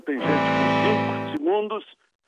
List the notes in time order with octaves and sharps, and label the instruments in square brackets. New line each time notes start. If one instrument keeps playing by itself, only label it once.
[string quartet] A2 E3 G3 C4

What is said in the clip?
Tem gente com cinco segundos,